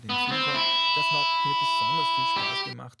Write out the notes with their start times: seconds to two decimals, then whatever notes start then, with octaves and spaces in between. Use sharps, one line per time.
0.10 B3
0.28 B3
0.32 C4
0.55 E4
2.36 G4